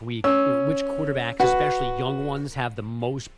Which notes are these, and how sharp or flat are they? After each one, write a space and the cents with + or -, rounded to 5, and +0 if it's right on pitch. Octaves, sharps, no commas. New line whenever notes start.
C#4 +0 E6 -10
F#4 +0 B4 +0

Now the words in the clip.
week. You know, which quarterbacks, especially young ones, have the most